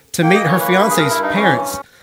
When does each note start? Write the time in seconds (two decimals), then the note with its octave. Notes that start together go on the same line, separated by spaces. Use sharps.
0.23 A#3 G5
0.35 D#5
0.42 E3
0.49 C#5
0.60 A#3 B4
0.79 G2
0.89 G#4
0.98 G2 A#4
1.10 E4
1.16 G2
1.22 D#4
1.35 E3 C#4
1.54 G2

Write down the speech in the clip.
to meet her fiance's parents.